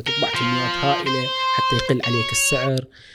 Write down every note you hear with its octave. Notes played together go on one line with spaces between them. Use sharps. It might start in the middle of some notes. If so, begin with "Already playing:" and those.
A#4
F3
C5
C#5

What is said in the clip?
تطبع كميات هائلة حتى يقل عليك السعر.